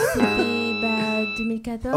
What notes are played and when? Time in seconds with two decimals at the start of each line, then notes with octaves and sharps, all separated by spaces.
0.20 G#2 G#3 E6